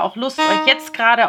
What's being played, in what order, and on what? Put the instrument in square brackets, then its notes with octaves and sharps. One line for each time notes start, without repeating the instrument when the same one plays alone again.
[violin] D#4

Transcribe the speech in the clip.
auch Lust, euch jetzt gerade